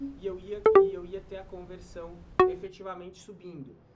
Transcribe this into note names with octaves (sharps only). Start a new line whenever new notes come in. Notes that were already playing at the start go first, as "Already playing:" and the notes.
Already playing: C#4
A4
G4
F#4